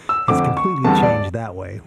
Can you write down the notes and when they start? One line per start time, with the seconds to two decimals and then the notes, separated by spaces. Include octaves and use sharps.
0.09 E6
0.28 F2 D3 A3 D6
0.57 C#6
0.84 E2 D3 G3 A5
1.03 D5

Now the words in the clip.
It's completely changed that way.